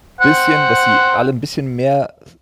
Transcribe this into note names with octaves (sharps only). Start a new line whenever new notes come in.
C5 F#5 G5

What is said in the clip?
bisschen, dass sie alle ein bisschen mehr,